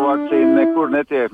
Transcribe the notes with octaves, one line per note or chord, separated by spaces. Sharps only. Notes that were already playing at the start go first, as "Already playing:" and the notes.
Already playing: D4
E4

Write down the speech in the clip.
vakcīnu. Nekur netiek